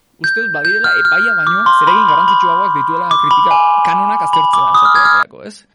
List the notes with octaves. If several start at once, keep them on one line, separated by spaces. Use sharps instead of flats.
G6
G6
F6
F6
D6
C6
B5
B5
B5
D6
B5
G#5
B5
D6
D#6
F6
G#6
F6